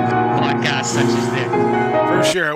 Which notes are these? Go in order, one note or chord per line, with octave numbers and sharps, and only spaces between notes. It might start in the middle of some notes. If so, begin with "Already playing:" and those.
Already playing: C2 A#2 F3 D#4 F#4 F#5 G#5
F#4 F#5
C2 A#2 F3
C2 A#2 F3
C2 A#2 F3 G#4 G#5
F#4 F#5
D#4 D#5
C#3 C#4 C#5